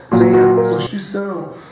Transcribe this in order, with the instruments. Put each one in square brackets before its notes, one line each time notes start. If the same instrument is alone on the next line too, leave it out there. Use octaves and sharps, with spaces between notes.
[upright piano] A#2 F#3
F#4
A#4